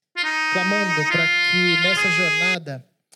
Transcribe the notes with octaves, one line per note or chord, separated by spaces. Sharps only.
F4
D#4
F4
G#4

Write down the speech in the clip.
Clamando para que nessa jornada